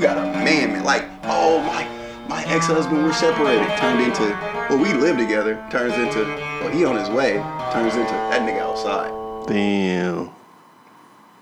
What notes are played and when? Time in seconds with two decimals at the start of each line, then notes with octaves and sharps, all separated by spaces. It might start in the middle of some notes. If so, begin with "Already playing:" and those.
0.01 F#2
0.17 F#2
0.34 F#2
1.23 A2
1.47 A#2
2.45 E3
2.70 F3
2.95 F3
3.08 A#3
3.20 A#3
3.32 A3
3.44 G#3
3.57 F#3
3.68 G#3
3.81 A#3
3.92 A3
4.09 G3
4.17 F#3
4.41 G#3
4.54 A#3
4.79 A3
5.89 G#3
6.05 D3
6.21 D3
6.37 D3
6.61 C3
6.86 B2
7.10 C3
7.35 D#3
7.59 B2
7.74 A#2
7.83 A2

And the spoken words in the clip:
got a man, man. Like, oh my my ex husband, we're separated. Turned into well, we live together. Turns into well, he on his way. Turns into that nigga outside. Damn.